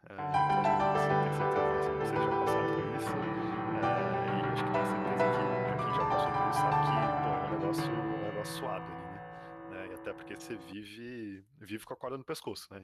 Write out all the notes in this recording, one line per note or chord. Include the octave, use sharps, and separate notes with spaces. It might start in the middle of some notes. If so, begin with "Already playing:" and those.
D3
D2 G5 B5
G3 G5 B5
D3 E5 A5
D3 D5 G5
D2 A4 D5
G3 G4 B4
G3
D2 G4 B4
D3 A4 D5
D2
D2
A2 A4
E3 G4 B4
A2 G4 B4
E3 A4 D5
E3
E3
A2
B1
E3
E3
A2
E3
B2 D5 G5
G3
G3
B1
B1
B1
G3 B4 E5
B1
B2
B2 B4 E5
B1
B2
D2
E1 D6
B5
E1 A5
D3 D5 G5
D3 D6
G5 B5
D3
D3 G5 B5
D2 A5 D6
D2 G5 B5
E5
D3 D5 G5
D3
D3
E3
E3
A1
E3